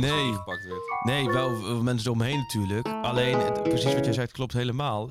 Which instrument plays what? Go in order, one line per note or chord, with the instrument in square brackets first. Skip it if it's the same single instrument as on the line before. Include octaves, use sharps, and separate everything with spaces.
[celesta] D#5 B5 C#6 E6
A6
A#4 C6
F#5 G5 B5 C#6 D6 C#7
F4 B4 C5 C#6 A6
[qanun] A#5
A3
B4
G#3
E3
C#3